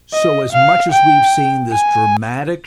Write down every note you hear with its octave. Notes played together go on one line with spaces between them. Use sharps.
D#5
F5
G5
G#5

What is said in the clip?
So, as much as we've seen this dramatic